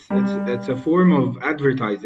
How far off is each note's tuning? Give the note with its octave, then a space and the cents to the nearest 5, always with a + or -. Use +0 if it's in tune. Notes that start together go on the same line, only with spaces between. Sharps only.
G3 +25